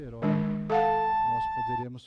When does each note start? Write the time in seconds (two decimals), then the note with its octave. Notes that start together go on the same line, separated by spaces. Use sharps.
0.22 D#3 G#3 D4
0.70 A4 F5 F#5 A5